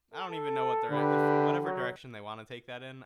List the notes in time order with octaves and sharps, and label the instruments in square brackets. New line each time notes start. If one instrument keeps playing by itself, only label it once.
[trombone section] A4
[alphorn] D3 [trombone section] G4 B4
[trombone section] F#3